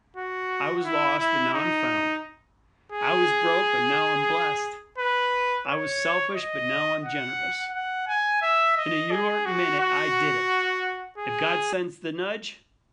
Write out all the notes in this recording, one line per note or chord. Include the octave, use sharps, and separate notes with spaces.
F#4
E4
E4
D#4
G#4
B4
C#5
D#5
F#5
F#5
G#5
E5
D#5
G#4
F#4
F#4
G#4